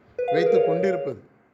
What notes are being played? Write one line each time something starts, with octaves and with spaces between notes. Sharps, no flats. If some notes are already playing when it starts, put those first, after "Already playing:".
B4
F5
G#4
A#4
C#5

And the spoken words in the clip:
வைத்து கொண்டிருப்பது.